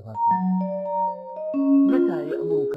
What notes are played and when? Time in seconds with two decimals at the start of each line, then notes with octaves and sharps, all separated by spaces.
0.15 A#5
0.31 F#3
0.61 D5
0.86 A#5
1.07 C5
1.36 D#5
1.54 C#4
1.89 F4
2.31 G#4
2.51 G#4